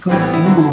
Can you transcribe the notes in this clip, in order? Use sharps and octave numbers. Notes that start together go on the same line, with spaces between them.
A2 E3 G3 C4
B3
E4
D3 F#3 F#4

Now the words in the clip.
que um símbolo